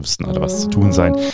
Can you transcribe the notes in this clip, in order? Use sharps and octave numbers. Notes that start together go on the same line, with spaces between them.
F#3
G#3
C#4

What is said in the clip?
wüssten alle, was zu tun sein.